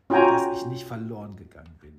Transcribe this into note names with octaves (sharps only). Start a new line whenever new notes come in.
C#4 F4 F#4 G5 G#5 A#5